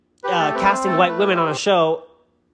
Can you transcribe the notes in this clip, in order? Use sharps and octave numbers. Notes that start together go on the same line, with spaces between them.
G4 B4
A3 A4
C4 B4
D5
C4 C5
A3 A4
A3 B4
E4
G4 C5